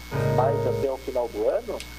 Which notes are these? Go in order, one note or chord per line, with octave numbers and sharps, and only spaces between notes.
A2 C#3 G#3 A#3